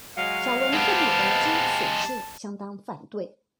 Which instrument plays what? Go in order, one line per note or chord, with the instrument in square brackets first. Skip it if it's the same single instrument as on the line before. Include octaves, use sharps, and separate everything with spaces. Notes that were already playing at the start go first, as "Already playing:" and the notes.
[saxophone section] F#3 G#3 [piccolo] F5
[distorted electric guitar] G#3 G4 [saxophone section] B3 C4 [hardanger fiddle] A5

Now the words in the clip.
小文父母得知此事，相当反对，